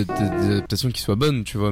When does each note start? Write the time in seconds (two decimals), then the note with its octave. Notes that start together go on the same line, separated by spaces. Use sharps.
0.09 C3 D#3 F#4
0.32 F4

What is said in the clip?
ad- des adaptations qui soient bonnes, tu vois.